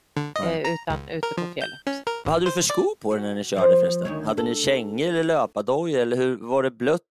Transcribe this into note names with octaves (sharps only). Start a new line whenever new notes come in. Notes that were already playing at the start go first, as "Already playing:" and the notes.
D3
D#5
A#5
C#2
A#4
F3
G6
C#4
A#4
G#1
C5
D5
F#4
F3 C5
D2 D#3 C#5
A4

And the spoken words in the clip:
Eh, utan ute på fjället. Vad hade du för skor på dig när ni körde förresten? Hade ni kängor eller löpardojor eller hur, var det blött?